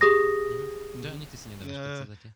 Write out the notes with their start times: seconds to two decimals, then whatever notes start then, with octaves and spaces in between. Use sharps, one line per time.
0.01 G4 G#4 D#6 A#6